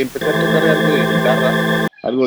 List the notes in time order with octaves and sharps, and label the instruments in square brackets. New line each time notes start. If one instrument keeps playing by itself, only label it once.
[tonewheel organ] E3 A3 G4 C5 G#6 A6